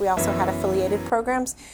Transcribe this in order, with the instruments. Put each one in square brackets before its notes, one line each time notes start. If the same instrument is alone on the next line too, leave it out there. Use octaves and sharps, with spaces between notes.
[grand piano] F#2 E3 B3 E5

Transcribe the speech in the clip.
We also had affiliated programs.